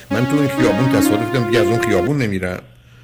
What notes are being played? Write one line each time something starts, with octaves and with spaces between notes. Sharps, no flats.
C#4
D#4
F4
F4